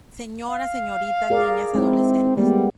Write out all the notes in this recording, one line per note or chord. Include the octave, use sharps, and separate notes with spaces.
F5
G#4 A#4 D5
G#3 C4 D#4 E4
G3 G#3 A#3 B3